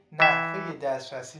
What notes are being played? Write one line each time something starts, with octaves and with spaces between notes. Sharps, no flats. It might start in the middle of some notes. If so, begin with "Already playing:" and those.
E3 E5